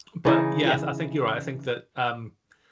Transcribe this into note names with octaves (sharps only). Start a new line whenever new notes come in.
C#3 E3 D#4